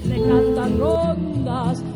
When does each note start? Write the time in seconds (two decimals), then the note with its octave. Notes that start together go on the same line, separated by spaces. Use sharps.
0.17 A#2 A3 C4 A4